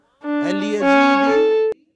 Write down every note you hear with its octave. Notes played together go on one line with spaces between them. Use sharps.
D4
C#4 C#5
A4